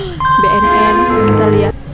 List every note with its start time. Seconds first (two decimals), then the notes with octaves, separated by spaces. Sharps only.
0.20 C6 G6
0.63 B3 F4 G#4
1.10 G#2 D#3 A4